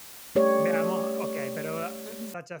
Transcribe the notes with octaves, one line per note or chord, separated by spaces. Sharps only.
A3 G4 C#5 D5